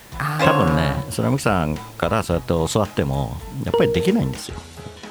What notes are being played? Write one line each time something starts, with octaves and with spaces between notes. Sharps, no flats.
C#4 F4 C5 C#5
A#4